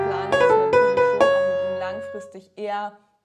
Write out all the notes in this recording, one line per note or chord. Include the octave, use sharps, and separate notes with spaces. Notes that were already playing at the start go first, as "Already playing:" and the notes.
Already playing: F#2 C#3 G4
C#5
B4
A4
B4
B4
C#5